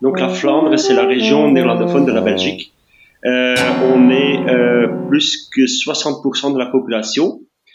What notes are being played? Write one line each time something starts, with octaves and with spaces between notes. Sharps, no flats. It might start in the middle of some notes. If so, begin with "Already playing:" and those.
F#3
D#4
G4
A3
F3
F#2
B2 D3 E3 F#3 C4 C#4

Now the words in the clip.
Donc, la Flandre, c'est la région néerlandophone de la Belgique. Euh, on est euh, plus que 60% de la population